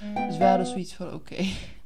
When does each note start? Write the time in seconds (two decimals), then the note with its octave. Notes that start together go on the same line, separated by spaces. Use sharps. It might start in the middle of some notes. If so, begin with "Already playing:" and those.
Already playing: G#3
0.16 B3 G5
0.41 B3 F5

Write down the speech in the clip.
Dus we hadden zoiets van, oké,